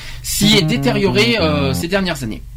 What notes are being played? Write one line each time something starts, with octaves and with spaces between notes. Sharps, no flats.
D#3
D3
D#3
C#3
B2
F2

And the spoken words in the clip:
s'y est détériorée euh, ces dernières années.